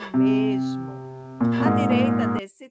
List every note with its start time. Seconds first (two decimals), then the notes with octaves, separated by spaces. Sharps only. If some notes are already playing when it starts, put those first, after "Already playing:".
0.14 C3
1.41 A#2
1.60 A#2
1.65 G#2
1.90 A#2